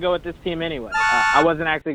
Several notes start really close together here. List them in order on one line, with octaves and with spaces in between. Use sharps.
F6 A5 D#6 C#6 F#6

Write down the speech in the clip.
go with this team anyway. Uh, I wasn't actually